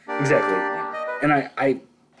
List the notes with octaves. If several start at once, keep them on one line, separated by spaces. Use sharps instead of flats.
A#3 D4 G4 D5
D#5
B4